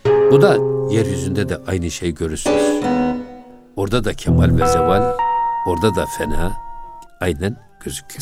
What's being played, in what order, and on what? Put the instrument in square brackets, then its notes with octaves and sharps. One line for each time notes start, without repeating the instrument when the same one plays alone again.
[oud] C3 G#4
[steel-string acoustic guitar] C#4 D4 G4 G#4 B4
D#2 B3
[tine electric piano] E2 B2 E3
B4 F#5 E6
A#5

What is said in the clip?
Bu da yeryüzünde de aynı şey görürsünüz. Orada da kemal ve zeval, orada da fena aynen gözüküyor.